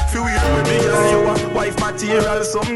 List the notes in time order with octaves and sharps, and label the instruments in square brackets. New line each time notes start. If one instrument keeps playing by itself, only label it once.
[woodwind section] F#5 E6
[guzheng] F#2 A#2 D3 [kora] D4 [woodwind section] F#4
[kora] G#3 F4
A4 D#5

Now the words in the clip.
Feel weird with me girl, you a wife material. Some